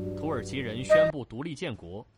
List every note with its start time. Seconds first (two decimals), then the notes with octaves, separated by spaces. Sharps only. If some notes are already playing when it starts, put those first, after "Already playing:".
Already playing: G2 F#3
0.90 D#5